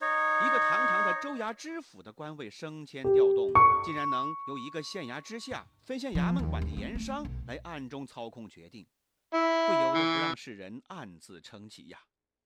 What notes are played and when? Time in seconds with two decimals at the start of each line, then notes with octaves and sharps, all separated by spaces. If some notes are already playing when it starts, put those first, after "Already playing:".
0.01 D#4 C#5
3.04 G4
3.55 C#6
6.15 F3
6.39 D#2
6.62 D2
6.77 A3 C4
6.95 A3
7.25 B1
9.34 E4
9.95 E3